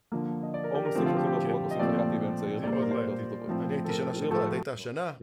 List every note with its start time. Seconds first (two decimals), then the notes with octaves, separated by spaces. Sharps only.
0.12 D3 F3 A#3
0.43 D#5
0.54 D5
0.64 A#4
0.74 G4
0.85 A#4
0.95 D3 F3 A3 C4 G4
1.06 F4
1.17 G4
1.27 G4
1.71 D#5
1.79 A#2 F3 A3 C4 D5
2.63 A#2 G3 A#3 D5
2.72 C5
2.82 A#4
2.91 C5
3.47 A2 F3 C4
3.85 A4
3.89 A#4
4.31 A2 F3 A3 A4